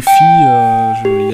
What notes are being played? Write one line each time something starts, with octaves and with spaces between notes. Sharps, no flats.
G5
G4